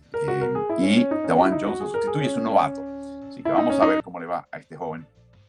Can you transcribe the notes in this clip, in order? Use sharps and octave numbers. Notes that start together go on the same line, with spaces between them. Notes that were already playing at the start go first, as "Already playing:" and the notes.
A#4
F#4
A#4
G#4
E4
C#4
C#4
D#4
C#4
F#4
E4
D#4
F#4
G#4
A#4
G#4
C#4
E4
D#4
C#4
D#4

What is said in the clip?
Eh, y Dawan lo sustituye, es un novato. Así que vamos a ver cómo le va a este joven.